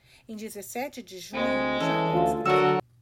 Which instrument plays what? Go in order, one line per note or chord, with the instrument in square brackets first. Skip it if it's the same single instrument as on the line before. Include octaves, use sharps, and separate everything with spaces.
[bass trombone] D2 [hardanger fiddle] G#3 [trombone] C4
[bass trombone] E3 [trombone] C#4 [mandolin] A4
[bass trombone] D2 [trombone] F4
[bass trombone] D3 [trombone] F#3 [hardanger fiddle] F#4 A#4 [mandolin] A4 E6